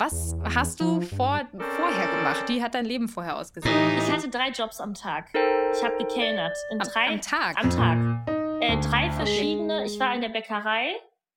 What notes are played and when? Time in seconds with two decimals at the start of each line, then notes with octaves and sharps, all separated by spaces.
0.12 E2
0.81 F3
1.12 G2
1.60 C4 C#4 A4 A#4 D5
3.65 A2 E3 D#4 G4
5.34 D#4 A4 A#4 C5 G5
6.22 D5
7.64 F2
7.78 A#2
8.27 D#4
8.69 D2
9.25 G#3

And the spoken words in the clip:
Was hast du vor, vorher gemacht? Wie hat dein Leben vorher ausgesehen? Ich hatte drei Jobs am Tag. Ich habe gekellnert. In am, drei, am Tag? Am Tag. Äh, drei verschiedene. Okay. Ich war in der Bäckerei